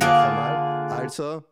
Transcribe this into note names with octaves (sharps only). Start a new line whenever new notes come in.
D3 A#3 F4 G#4